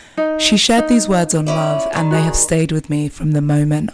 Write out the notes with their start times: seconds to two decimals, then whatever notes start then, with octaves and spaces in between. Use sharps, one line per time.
0.17 D#4
0.77 D#4
1.46 C#4 E4 D5
1.93 G2 D#3
2.11 F#4 G#4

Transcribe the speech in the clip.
She shared these words on love, and they have stayed with me from the moment